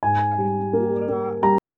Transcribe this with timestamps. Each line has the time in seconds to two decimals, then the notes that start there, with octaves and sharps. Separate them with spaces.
0.03 G#2 G#5
0.38 G3
0.73 A#3
1.08 A#3
1.42 G3 A#5